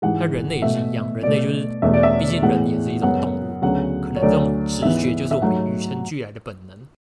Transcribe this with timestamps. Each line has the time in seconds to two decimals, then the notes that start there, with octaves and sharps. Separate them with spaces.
0.02 G#2 E3 G#3 F#5
0.62 B2 A3 E5
1.23 B2 A3 D5
1.82 E2 B2 A3 E5
1.94 D5
2.03 E5
2.42 A2 E3 G#3 B3 F#5
3.02 F#2 C#3 G#3 B3 F#5
3.62 D2 C#3 F#3 B3 F#5
4.16 C#5
4.22 D2 D3 F#3 A3 D5
4.82 G#2 E3 B3 E5
5.31 E5
5.42 G#2 F#3 A3 F#5